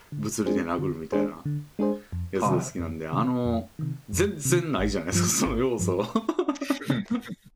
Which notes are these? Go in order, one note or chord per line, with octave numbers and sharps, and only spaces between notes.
D3
G#3 D4 G#4 C5
D3
G#3 D4 G#4 C5
D3
G#3 D4 G#4 C5
F2
C3 D#3
F2
C3 D#3
F2
C3 D#3
F2
C3 D#3
G#1
G2 F3
G#1
G2 F3